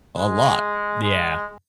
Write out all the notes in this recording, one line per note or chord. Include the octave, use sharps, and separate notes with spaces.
G#3
G#3